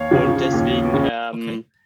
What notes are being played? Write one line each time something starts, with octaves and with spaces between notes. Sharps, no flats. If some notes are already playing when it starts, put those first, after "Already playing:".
Already playing: D#2 C#5 F5
C#3 F3
D#2
C#3